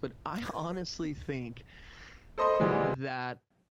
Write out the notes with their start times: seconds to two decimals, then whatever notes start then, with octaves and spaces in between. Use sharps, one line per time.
2.38 A4 C5 D#5 B5 C6
2.60 D2 B2 E3 G3 G#3